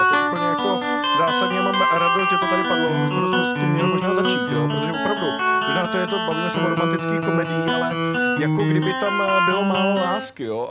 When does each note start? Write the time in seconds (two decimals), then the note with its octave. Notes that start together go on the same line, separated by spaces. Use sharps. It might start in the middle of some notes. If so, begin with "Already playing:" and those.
Already playing: F#4
0.13 D4
0.36 D4
0.59 B3
0.81 D4
1.04 C5
1.28 B3
1.50 G4
1.74 C5
1.96 G4
2.19 G4
2.42 E4
2.64 B3
2.87 D3
3.11 F#3
3.33 B3
3.56 D3
3.79 F#3
4.01 F#3
4.25 B3
4.48 D3
4.70 A3
4.94 C#4
5.17 A3
5.39 F#4
5.62 A3
5.84 A3
6.08 A3
6.31 A3
6.54 E3
6.77 E3
6.99 E3
7.23 E3
7.45 E3
7.68 B3
7.91 E3
8.14 B3
8.36 D#3
8.59 D#3
8.82 C4
9.06 F4
9.28 F4
9.51 G3
9.75 G3
9.97 C4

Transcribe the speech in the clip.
A to je úplně jako zásadně, já mám radost, že to tady padlo, skoro jsme s tím měli možná začít, jo? protože opravdu, možná to je to, bavíme se o romantických komediích, ale jako kdyby tam bylo málo lásky. Jo?